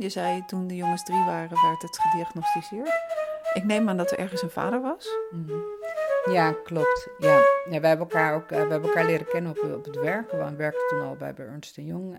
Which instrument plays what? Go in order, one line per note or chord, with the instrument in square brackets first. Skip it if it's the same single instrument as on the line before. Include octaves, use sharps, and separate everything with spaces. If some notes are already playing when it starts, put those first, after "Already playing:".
[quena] G#5
G#5
A5
B5
A5
G#5
E5
E5
D#5
E5
D#5
C#5
B4
B4
A4
G#4
E5
D#5
C#5
B4
A4
B4
C#5
A4
G#4
G#4
A4
B4
G#4
A4
B4
A4
C#5
B4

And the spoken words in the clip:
Je zei toen de jongens drie waren, werd het gediagnosticeerd. Ik neem aan dat er ergens een vader was. Mm ja, klopt. Ja. ja, hebben elkaar ook uh, we hebben elkaar leren kennen op, op het werk. We werkten toen al bij, bij Ernst Jong.